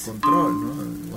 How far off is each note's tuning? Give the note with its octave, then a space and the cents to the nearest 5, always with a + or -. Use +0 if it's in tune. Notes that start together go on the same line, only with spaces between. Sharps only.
D4 +0 C6 +0 D#6 -20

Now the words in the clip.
control, ¿no?